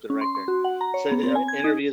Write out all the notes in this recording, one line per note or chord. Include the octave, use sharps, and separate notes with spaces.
C#4
C6
C6
F#4
F#5
A#5
C#5
B3
C4
G#5
G#6
D#4